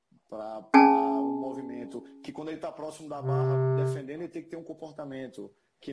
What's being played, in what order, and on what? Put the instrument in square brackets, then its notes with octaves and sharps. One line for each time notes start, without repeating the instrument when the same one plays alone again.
[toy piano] C#4 G#4 G#5 A5
[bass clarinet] C3